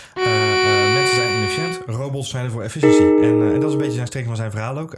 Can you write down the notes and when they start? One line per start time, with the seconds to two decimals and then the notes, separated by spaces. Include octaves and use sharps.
0.18 F#4 D7
2.83 D#4 G#4 A#4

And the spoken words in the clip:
Uh, mensen zijn inefficiënt, robots zijn er voor efficiëntie. En, en dat is een beetje zijn strekking van zijn verhaal ook.